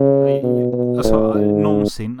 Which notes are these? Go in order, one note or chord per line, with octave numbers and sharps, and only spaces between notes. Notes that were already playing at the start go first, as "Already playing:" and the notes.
Already playing: C#3
B2
B2
A2
G#2